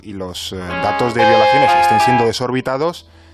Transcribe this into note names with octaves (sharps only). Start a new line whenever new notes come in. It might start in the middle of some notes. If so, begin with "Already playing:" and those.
G#3 C#4
C5 G#5
F3
E4 G4